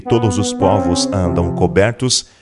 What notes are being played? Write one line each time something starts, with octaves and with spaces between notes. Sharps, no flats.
B3
C#3 C4 C#4
C3 F3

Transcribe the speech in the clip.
todos os povos andam cobertos